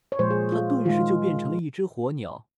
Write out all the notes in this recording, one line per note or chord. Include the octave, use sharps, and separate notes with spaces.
C#5
A#2 F3 G#3 C5
G#4
F4
D#3 G#3 F4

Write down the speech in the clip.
他顿时就变成了一只火鸟。